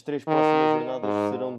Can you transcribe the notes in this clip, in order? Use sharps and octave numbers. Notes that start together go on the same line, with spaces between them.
D#3
G#2